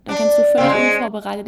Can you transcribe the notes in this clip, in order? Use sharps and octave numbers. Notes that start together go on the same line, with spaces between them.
D4
C#3 C4
G#3